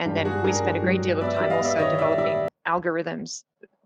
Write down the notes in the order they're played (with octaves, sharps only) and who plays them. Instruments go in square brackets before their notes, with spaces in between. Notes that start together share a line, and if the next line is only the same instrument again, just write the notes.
[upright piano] G2 [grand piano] F4 G4
[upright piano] G2 [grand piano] F#4 G#4
[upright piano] G2 [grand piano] G#4 A#4
[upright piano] G2
F#3
F#3
[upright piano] B3 [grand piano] D5 E5
[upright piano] G3 [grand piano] D5 E5
[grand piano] D#5 F5
[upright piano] B3 [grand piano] D5 E5
[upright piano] D#3 [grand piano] C#5 D#5
[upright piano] D#3 [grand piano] D5 E5
[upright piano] G3 [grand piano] D5 E5